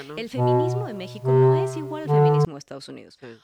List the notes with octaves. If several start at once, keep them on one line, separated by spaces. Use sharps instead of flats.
B2
C3
D3